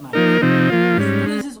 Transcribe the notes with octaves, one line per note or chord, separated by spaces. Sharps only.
F3 A#3 D#4 A#4
C3 F3 C4 D#4
F3 A#3 F4
G#2 G3 C#4
G#3